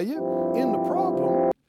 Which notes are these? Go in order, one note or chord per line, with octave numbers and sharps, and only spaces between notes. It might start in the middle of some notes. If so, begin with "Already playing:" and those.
G2 F3 C4 E4 G4